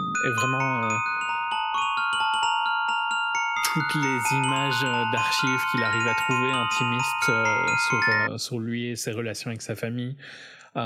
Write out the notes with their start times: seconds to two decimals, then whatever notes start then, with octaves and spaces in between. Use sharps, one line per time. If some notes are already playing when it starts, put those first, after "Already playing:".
Already playing: D#6
0.15 F#6 D#7
0.38 C6 D#7
0.60 A#5 C#7
0.83 D#6
0.90 D#7
1.06 F#6
1.21 F7
1.29 A#5
1.51 A5 F#7
1.74 C#6 D#7
1.82 F7
1.97 F6
2.13 F#7
2.20 A5
2.34 F#7
2.43 A#5 F7
2.66 F6
2.88 A#5 F7
3.11 F6 F7
3.35 A#5 C#7
3.56 D#6 C7
3.80 F#6
4.02 A#5 C#7
4.25 A5 D#7
4.44 C6 F#7
4.56 F7
4.71 F#6
4.86 F7
4.94 A5
5.17 C6 D#7
5.39 F6
5.47 C#7
5.63 C6
5.78 A#6
5.85 F6
5.93 F7
6.00 D#7
6.08 A5 C#7
6.21 F7
6.31 C6 D#7
6.49 F7
6.53 D#6 F#7
6.71 D#7
6.77 A5 F7
7.00 A#5 D#7
7.22 F6 C#7
7.45 A#5 C7
7.68 F6 D#7
7.90 C6 C#7
8.02 A6
8.12 A#6